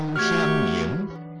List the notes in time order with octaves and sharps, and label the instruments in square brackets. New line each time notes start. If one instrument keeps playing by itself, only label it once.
[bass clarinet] A3 [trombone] F#4 [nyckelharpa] G4 C#6 [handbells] F6 G#6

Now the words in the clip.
枪鸣。